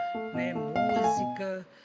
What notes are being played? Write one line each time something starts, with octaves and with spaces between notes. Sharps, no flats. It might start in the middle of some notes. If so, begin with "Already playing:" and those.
Already playing: F5
A3
B2
A3
B2 F5
F5
A3
G#5
B2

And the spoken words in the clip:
né, música,